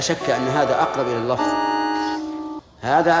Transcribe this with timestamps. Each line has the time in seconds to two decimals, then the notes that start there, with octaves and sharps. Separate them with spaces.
0.21 F#4 E5 F5
0.34 A4 D6
0.65 C#5
1.38 D4 D#4 G#4 A#5 F#6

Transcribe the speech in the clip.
شك أن هذا أقرب إلى اللفظ. هذا